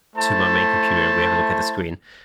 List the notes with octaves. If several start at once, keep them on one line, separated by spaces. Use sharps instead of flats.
A3 E4 C5 A5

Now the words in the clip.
to my main computer and we have a look at the screen,